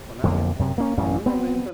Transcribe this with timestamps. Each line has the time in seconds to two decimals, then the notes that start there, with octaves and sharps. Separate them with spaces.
0.23 B1 F2 D3 A#3
0.59 F#2 C3
0.78 A#3 C#4
0.97 A1 F#2 C#4
1.26 B3 C4